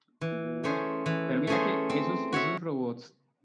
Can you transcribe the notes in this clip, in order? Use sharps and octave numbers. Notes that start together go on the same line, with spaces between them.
E3
A3 C#4 G#4 C5
E3
A3 C#4 G#4 C5
C4
F#4 C#5 E5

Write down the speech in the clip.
sí, señor. Pero mira que esos, esos robots,